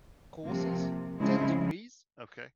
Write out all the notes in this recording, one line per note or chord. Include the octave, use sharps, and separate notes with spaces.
C3 F3 A#3
C#3 F3 G#3 C4 E4